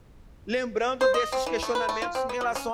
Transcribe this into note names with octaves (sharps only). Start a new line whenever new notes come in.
C5
D#5
C4
E3
A3
B4
A3
F4
C4
B3
F#3
C#4